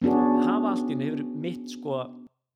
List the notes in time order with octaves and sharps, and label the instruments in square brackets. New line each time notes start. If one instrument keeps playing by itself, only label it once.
[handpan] B3 C#4 D4 F#4 G#4